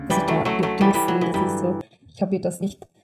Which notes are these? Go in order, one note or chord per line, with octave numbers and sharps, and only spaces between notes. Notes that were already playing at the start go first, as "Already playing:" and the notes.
Already playing: D2 C#3
E3 G3
F#3 A3
F#3 A3
F#3 A3
E3 G3
E3 G3
F#3
E3
G2 D3 E3 F#3 G3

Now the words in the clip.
Also da wir dürfen, das ist so, ich habe ihr das nicht